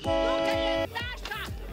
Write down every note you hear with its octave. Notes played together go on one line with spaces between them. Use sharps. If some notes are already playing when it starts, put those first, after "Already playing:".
C#4 E4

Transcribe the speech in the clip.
tukaj je naša